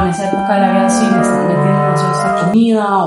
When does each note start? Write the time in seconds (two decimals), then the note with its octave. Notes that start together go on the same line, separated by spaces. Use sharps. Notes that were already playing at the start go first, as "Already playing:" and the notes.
Already playing: G5
0.24 G3
0.55 A#3
0.87 D2
1.12 F5
1.18 G3 D#5
1.50 D3
1.81 G3
2.13 G3
2.19 F5
2.32 D#5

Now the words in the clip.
en esa época de la vida sí le estaba metiendo demasiado esta comida